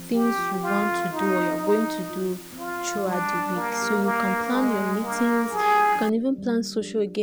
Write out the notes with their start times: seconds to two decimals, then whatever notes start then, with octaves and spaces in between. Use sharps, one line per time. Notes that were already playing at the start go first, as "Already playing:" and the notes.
0.15 G4
0.63 F4
1.13 D#4
1.61 D#4
2.58 F4
3.07 D4
3.56 A#3
4.04 A#3
4.53 G#3
5.02 A#3
5.51 G#4